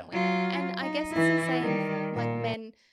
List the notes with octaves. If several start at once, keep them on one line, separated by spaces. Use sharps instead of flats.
F#3 F4
D#4
E3 E4
D#3 G3
A#2